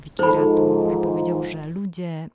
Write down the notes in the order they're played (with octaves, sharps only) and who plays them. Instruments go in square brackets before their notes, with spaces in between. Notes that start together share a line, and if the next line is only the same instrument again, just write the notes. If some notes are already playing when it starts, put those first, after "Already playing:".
[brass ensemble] G#2 F3 [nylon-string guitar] A4 [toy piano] C5 B5